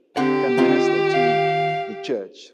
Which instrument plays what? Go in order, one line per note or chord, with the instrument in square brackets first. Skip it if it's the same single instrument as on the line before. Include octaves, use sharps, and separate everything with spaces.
[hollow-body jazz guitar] D3 C4 F#5 [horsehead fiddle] G4
[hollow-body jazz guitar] D#3 C4 F4
[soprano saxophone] F5